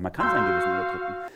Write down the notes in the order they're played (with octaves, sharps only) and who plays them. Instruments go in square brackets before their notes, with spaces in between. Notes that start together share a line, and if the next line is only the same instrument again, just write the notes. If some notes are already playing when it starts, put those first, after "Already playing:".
[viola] F#4 F5 [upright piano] C6 [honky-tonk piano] E6 G6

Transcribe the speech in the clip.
Man kann sein Gewissen unterdrücken,